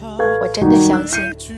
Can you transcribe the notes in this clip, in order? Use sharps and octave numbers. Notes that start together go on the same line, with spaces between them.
A4 B4 F5 C#6 G#6
D#3 F#3 G3 D#4 F#4
E6 F#6
G6 C7 C#7 D#7